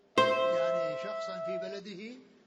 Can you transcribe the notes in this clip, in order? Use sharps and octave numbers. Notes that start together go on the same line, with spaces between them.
C5 E5